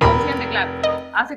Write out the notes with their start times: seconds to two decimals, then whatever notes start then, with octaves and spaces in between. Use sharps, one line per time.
0.01 F1 D#2 A#2 D#3 A#4 B5
0.83 D#5